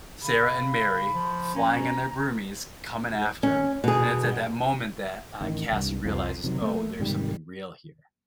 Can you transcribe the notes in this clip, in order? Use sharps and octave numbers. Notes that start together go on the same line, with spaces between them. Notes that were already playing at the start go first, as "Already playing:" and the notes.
C#3 B5
F3
C#4 A#5
C#4
B2 G#4
A1 D#3
C2 G2
C2 F2 F3
C3 D#3 F#3
A3 A#3
G#2 C3 D#3 G3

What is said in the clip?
Sarah, and Mary flying Yeah. in their broomies coming Yeah. after him. And it's at Yeah. that moment that uh, Cassie realizes, oh, there's something real here.